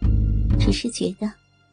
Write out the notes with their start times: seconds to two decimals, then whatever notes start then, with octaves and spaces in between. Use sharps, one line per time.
0.02 G#1 D2
0.50 G1 A2